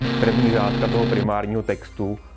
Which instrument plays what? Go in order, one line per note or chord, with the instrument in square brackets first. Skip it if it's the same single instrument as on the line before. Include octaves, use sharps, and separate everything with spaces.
[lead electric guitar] C3 A#3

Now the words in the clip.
první řádka toho primárního textu